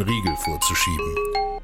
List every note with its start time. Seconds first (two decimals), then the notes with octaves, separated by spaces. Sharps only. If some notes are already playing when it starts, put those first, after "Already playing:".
0.09 C6
0.27 G#5
0.45 G#5
0.62 C6
0.81 C6
0.99 G#4
1.16 G#4
1.35 G5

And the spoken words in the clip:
Riegel vorzuschieben.